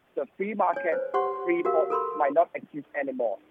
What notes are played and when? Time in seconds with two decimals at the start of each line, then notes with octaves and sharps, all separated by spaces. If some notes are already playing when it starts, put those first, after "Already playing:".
0.73 C#5 G#5
0.92 B4 C5
1.14 G4 C5 F#5 C6 C#6
1.65 F#4 G4 A#4 F5
1.90 A4 A#4 B5 C6